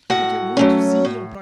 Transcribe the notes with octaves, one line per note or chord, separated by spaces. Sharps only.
A2 F#4 F#5
F#3 A3 C#4
A2